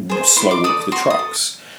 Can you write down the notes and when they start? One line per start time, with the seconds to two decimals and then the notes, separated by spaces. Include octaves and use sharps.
0.10 G#4 C5
0.37 E4 C6
0.51 D6
0.64 A4 D5 D#6
0.92 F#4 C6
1.10 D#6
1.19 A4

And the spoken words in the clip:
slow walk the trucks.